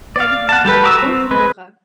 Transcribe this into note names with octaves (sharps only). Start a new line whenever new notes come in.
D5 F5
F#5 A5
G3 G4 A4 B4
F#4 A#5 D6 E6
C4
G#3 B4